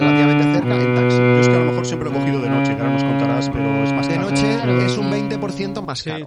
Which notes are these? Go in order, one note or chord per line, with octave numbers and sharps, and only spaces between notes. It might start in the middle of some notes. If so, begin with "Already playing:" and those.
Already playing: D3
B2
C#3
C#3
C#3
C#3
C#3
B2
C#3